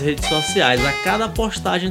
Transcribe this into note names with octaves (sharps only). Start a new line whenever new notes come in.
G5
G#4